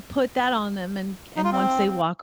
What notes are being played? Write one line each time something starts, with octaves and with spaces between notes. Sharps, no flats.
D#4
F4
C4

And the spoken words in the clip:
put that on them and and once they walk